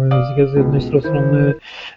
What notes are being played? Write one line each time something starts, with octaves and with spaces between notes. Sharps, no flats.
D5 F5 D#6
C#2 B2
D#3 E4 C5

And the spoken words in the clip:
Z jednej strony